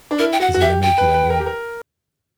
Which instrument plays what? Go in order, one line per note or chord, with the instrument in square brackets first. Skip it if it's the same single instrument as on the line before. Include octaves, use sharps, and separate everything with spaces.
[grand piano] D4
[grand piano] E4 [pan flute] A#4
[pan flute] G5
[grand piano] F#4 [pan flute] F#5
[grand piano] F#4
[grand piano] G4 [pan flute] E5
[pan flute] G5
[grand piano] B4
B4
A#4
G4
A#4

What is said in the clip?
que se llama El Kibalión.